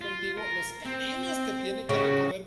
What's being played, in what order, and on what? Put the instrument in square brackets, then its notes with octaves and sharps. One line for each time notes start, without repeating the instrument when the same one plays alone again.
[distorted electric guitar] F4
A#4
C4
[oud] C#3 [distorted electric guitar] F#4 G4